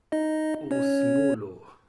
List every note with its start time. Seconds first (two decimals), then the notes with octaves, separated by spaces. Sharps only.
0.12 D#4 D#5
0.71 C#4 C#5